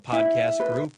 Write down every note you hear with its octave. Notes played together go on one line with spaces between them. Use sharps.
E4 E5
B4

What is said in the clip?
podcast group.